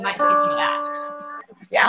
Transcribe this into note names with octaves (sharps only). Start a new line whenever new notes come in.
D4 C#5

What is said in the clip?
might see some of that. Yeah,